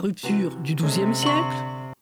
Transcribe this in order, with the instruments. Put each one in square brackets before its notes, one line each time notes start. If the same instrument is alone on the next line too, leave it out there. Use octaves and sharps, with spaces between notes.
[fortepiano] C3 E3 F#4
[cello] C3 [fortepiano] G#3 A3 C#4
[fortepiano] D3 [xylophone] C#6 F#7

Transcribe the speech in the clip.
rupture du XIIe siècle.